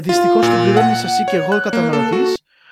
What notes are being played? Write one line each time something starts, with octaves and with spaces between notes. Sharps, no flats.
F4
A#2
F#5
C#5
F#6
A#3
A4
F#4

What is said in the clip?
δυστυχώς την πληρώνεις εσύ και εγώ ο καταναλωτής